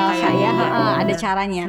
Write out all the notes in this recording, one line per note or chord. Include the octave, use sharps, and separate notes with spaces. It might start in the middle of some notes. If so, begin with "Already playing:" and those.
Already playing: E4
C3 F#3 C#4 F#4
C3 F#3 C#4 F#4